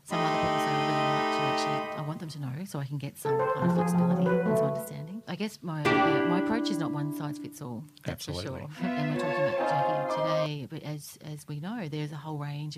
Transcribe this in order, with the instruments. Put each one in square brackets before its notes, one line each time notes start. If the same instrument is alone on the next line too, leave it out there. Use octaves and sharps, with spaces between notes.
[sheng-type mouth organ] A3 D#4 G4 D#5 B5 C6
[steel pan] A4
C5
F3
G#4
F3
F#3
B4
A3
[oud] D4 E4 G4
[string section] B3 F4 E5
[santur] F4 [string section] C#5 A5
[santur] C4 C#4 D#4 [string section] F4
[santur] D#4 D6 [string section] C6